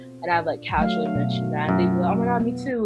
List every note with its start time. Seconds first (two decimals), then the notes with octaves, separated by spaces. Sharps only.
0.78 F#3 A3 F5
1.15 B2
1.69 F#2
2.40 B3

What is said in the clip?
and I'd like casually mention that and they'd be like, Oh my god, me too.